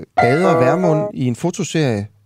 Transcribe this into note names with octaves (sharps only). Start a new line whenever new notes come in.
D#5 F5 B6
E3
G#3